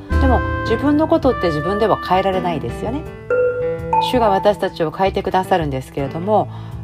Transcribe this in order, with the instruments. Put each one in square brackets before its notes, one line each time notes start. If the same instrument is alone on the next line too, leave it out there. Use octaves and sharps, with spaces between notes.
[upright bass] A1 D#2 [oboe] C5
[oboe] D5
D5
[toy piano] B4
A5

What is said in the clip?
でも自分のことって自分では変えられないですよね。主が私たちを変えてくださるんですけれども